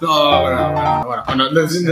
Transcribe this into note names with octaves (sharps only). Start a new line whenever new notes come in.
D#5
F5
F2 D#5 G5
D3 F3 D#5 G5
A5
G5 A#5